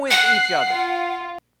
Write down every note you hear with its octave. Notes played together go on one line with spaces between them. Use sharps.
F#5 F#6 C7
F4